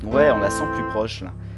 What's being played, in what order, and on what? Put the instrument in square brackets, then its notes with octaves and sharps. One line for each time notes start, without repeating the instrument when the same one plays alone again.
[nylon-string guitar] E3 A3 B3 [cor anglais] C4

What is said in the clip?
Ouais, on la sent plus proche là.